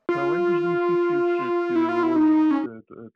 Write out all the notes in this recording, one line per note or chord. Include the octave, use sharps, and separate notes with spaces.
F4
E4
F4
E4
D#4
C#4